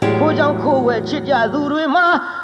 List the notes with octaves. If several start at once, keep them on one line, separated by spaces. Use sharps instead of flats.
E2 A2 F#3 G#3 E4 G4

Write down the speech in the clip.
ခိုးချောင်းခိုးဝဲချစ်ကြသူတွေမှာ